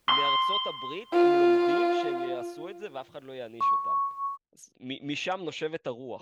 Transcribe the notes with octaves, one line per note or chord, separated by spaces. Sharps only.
C6
F4
C#6